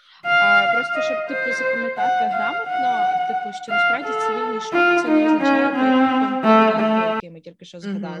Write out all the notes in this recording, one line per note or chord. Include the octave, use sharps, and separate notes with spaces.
F5
D#5
C5
F#5
F5
F#5
F5
A4
F4
D#4
C#4
C4
A3
A3